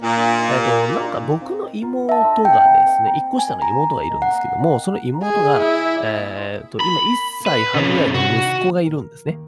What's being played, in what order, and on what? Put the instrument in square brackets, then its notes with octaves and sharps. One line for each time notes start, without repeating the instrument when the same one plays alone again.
[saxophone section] A#2
[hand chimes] E5 A5
G5
G#5
A#5
F#5
[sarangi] G#4
E4
[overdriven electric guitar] B5
B4
C3 C#4
F#4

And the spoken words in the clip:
えっ、と、なんか僕の妹がですね、1個下の妹がいるんですけども、その妹が、えっ、と、今1歳半ぐらいの息子がいるんですね。